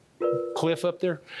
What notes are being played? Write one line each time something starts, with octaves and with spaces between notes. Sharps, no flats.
F4 A#4 B4 D5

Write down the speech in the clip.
Cliff up there.